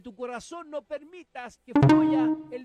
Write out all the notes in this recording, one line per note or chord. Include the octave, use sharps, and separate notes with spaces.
D4
C#3
D#4